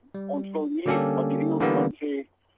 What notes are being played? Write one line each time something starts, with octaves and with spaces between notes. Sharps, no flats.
G3
D3 G3 A#3 C#4 G4 A4
D3 E3 G3 A#3 B3